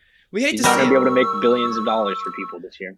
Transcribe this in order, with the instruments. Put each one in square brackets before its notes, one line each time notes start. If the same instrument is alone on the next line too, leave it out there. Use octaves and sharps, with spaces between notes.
[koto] G3 A#4 [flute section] C#6 E6